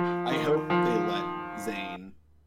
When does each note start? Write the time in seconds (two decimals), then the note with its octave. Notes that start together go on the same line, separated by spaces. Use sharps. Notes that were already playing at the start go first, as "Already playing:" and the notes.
Already playing: F3
0.31 D#3
0.70 F3